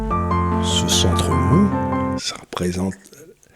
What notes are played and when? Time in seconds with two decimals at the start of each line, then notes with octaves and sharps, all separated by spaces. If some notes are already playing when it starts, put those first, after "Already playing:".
Already playing: A3
0.11 F2 D6
0.31 F2 C6
0.52 A3
0.71 F2
0.92 F2
1.11 A3 D6
1.31 C3 C6
1.51 G2 C6
1.72 C4 A5
1.92 C4 C6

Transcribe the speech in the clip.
ce centre mou, ça représente